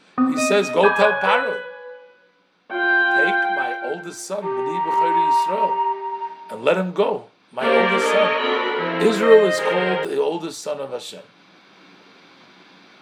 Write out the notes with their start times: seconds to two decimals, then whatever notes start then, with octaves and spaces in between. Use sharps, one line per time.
0.18 B3 C4 D#6
0.38 D#5
0.84 G#5 B5 D6 G6
1.01 C#5 F#6
1.27 B4
2.72 F4 G5
4.43 G4 A#5
7.60 A#3 F4 G4 A#4 C5 D5
7.99 D4 A4 A#4 C#5 D#5
8.39 C4 D4 F#4 A4 A#4 B5
8.77 F3 C4 E4
9.15 C5 D#5
9.58 D#3 G#4 A#4 C5